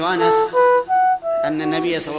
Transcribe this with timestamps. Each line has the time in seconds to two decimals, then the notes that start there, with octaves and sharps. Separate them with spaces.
0.20 A4
0.55 B4
0.89 F#5
1.24 E5
1.59 F#4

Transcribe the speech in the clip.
أنس أن النبي صلى